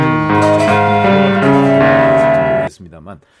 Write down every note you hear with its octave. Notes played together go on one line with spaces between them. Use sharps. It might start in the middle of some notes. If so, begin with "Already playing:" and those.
Already playing: D#3
G#2
D#5
E5
G#2 F5
G3
C#3 E5
F5
E5
D#2
D#2